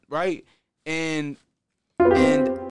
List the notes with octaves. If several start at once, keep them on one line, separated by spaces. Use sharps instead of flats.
F4
B3
G4
C4